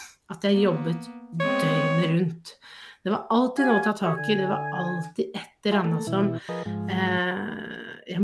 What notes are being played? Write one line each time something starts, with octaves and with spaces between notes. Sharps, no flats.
A#3 B3
G#3 B3 C4 C#5
F#4 G4 F5 G#5
F#4 G4 A4 C#5 D#5 E5
D3 G#5
F4 F#4 G#4 E5 G#5 C6
A3 A#3 A4
B2 E3 E4
F3 G#4 A#4 B4 D#5
G#2 F3 G#3